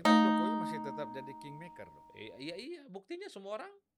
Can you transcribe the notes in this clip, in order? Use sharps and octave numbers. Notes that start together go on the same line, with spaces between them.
A3 D#4